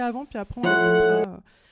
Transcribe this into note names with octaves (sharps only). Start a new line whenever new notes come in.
A2 F3 C#4 F#5 C6